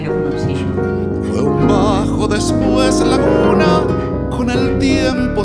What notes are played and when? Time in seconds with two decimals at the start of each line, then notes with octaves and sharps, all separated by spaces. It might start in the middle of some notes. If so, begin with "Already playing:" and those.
Already playing: G#2 D#3
0.09 F#4 A#4
0.43 F#2 C#3
0.77 F#4 A#4
1.11 G#2 D#3
1.46 F4 G#4
1.62 A#3 C#4
1.80 F#2 D#3
2.37 F4
2.48 G#2 D#3 B3 D#4
2.66 D#4 F#4
2.83 F4 G#4
3.00 F#4 A#4
3.17 G#2 D#3 A#4 C#5
3.26 G#4 B4
3.35 F#4 A#4
3.43 F4 G#4
3.52 F#4 A#4
3.69 G#4 B4
3.86 F#2 C#3
4.55 F#2 C#3 F#4 A#4
4.89 D#4 F#4